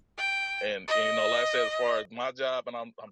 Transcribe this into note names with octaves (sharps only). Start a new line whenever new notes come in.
G5
D#5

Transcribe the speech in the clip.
And, and, you know, like I said, as far as my job, and I'm I'm